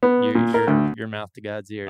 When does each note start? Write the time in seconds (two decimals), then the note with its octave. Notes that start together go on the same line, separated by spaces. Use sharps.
0.03 B3
0.35 A#2
0.54 A#4
0.67 D2